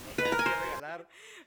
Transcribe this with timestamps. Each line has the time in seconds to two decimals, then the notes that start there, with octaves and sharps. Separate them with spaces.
0.18 B4
0.25 A#5
0.32 A#4
0.39 G#5
0.46 C5